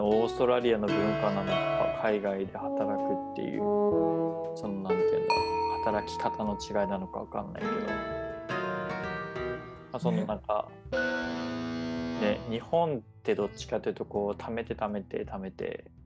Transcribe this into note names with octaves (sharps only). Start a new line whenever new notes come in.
F#4
D3 E4 C5 C#6 D#7
E4 C#5 D#5 E5 F#5 C6 C#6
C#4
G#3
E3
A4
A#5
G#3 A#3 A4
E4 A4
D#3 F#3 F4 D#5
F#4 A#4
G4
B2 G4
B3 E4 C5 F#6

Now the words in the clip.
オーストラリアの文化なのか海外で働くっていうそのなんて言うんだろう。働き方の違いなのかわかんないけど、まあ、そのなんかね日本ってどっちかというとこう貯めて貯めて貯めて